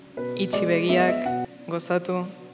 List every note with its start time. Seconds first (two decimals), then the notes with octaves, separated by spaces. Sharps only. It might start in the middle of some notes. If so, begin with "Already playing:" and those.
0.17 B2 B4
0.53 G#3 D5
0.89 B3 E5
0.99 D#5
1.08 E5
1.25 B2 F#5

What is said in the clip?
itxi begiak, gozatu,